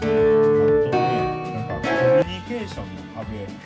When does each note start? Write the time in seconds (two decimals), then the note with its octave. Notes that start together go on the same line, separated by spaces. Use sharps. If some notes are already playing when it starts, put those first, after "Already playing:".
0.02 D3 A3 A4
0.92 D#3 D#4 F#4
1.84 C#4 D#4 E4 C5 F#5 G#5